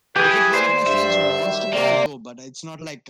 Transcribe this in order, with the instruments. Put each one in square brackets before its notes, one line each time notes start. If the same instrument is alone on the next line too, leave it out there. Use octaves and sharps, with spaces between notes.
[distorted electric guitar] E3 [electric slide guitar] G4 G#4 [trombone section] B4
[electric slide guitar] C5 [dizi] D5
[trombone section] G2 [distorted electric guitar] E5
[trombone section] D#3 F#3 G3
[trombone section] C3 [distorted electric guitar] A#3 [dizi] D5